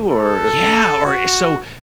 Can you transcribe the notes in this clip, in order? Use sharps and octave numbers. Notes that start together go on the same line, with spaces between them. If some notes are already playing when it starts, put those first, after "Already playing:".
A4
F#4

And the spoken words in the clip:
or yeah, or so